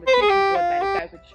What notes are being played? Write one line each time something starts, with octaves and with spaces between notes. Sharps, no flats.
C5
B4
G#4
G4
F4
G4